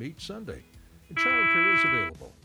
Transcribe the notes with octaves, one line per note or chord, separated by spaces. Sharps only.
E4